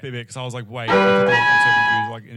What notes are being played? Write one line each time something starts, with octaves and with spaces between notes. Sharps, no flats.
G3 B4
G#5 B5